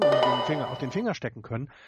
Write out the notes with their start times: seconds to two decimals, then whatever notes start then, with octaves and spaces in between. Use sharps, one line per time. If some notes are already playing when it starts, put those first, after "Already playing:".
0.02 D5
0.12 D#5
0.23 B5